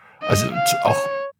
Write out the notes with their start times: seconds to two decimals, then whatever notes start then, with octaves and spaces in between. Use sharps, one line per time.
0.22 D#5
0.53 F5
0.89 C#5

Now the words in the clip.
also auch